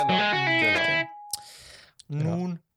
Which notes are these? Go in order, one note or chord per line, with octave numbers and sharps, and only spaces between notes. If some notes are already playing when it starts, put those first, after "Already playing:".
Already playing: G#5
F#3
G#3
F#4
E4
D#4
E4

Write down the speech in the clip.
Genau, Hm, genau. verstehe. Nun